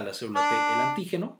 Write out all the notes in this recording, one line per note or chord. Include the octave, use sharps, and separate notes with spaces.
D4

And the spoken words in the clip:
a la célula T el antígeno,